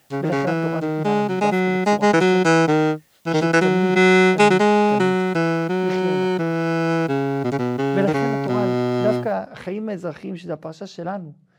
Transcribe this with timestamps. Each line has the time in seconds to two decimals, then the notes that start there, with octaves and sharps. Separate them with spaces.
0.12 C#3
0.23 D#3
0.32 C#3
0.47 E3
0.82 D#3
1.04 G#3
1.29 F#3
1.41 G#3
1.51 F#3
1.86 G#3
2.02 G#3
2.13 E3
2.21 F#3
2.45 E3
2.68 D#3
3.26 E3
3.34 D#3
3.41 E3
3.53 E3
3.61 F#3
3.96 F#3
4.39 G#3
4.50 F#3
4.60 G#3
5.00 F#3
5.35 E3
5.69 F#3
6.39 E3
7.08 C#3
7.44 B2
7.52 C#3
7.59 B2
7.78 C#3
8.07 D#3
8.14 C#3
8.48 B2